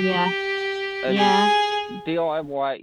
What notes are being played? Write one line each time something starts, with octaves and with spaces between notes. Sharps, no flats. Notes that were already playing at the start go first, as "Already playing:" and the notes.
Already playing: G4
G#4